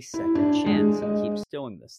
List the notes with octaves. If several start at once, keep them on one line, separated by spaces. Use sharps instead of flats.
E4
D4
G#3
D#5